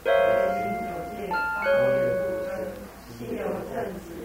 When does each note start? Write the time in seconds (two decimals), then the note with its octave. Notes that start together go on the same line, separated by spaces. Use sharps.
0.06 A#4 C5 C#5 E5 F5
0.48 F5
1.31 A5 F6
1.62 C#5 F#6 C#7